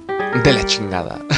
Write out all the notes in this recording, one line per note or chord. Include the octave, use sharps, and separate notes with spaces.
G4
G3 G#4
A#4
G3 D5